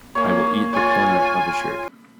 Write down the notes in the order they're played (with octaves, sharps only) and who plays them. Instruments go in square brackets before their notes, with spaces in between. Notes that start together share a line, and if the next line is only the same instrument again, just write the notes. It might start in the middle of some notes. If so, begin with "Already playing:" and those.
[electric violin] A#3 [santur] C#5 G#5
[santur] F4 C#5 [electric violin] G#5